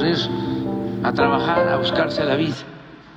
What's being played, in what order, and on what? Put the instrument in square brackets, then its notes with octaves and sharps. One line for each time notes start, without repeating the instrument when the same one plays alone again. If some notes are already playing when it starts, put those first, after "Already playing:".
Already playing: [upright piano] C2 G3 [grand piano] A4
[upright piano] A#2
C2
C2
G3
A#2
C2
[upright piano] C2 [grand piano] A#4
[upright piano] G3
[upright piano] A#2 [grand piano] C5
[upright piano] C2
[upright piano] C2 [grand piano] D5
[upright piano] G3
[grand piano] D5
[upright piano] A#2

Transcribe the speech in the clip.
Unidos a trabajar, a buscarse la vida,